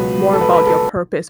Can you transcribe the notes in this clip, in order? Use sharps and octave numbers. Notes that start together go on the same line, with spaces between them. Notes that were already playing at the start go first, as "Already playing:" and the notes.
Already playing: C#2 B2 F#3 B4
A4
B4
B4
A4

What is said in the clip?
more about your purpose,